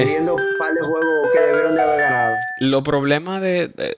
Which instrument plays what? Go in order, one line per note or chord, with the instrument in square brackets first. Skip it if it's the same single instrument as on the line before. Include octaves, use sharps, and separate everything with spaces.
[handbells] G4
G6
G6
G6
B4
E5
F6
F#5
A6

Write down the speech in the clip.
Perdiendo un par de juegos que debieron de haber ganado. Lo problema de,